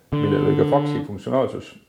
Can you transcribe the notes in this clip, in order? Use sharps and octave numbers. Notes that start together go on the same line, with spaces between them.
D3